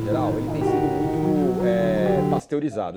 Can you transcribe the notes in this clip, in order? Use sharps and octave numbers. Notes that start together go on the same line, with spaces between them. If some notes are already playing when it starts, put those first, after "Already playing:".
Already playing: A2
D#3
D#3
D#3
G4
D#3 F#4
D#3
D#3
F#3
F#3
F#3
D3
F#3
G4
D3